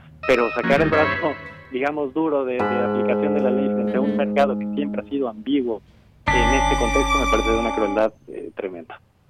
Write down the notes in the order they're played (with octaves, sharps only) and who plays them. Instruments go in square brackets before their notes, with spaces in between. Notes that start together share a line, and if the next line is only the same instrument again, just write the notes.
[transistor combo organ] D#5 E6
F3 A#3 C#4 F#4
D#2 D#3 G3
G2 C#4 C5 C#5 E5 B5
B4
[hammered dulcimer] G#2 A5 B5
[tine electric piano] G1 B6 [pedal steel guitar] C#4 D4 [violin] D6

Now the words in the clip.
Pero sacar el brazo, digamos, duro de, de aplicación de la ley frente a un mercado que siempre ha sido ambiguo, en este contexto me parece de una crueldad eh, tremenda.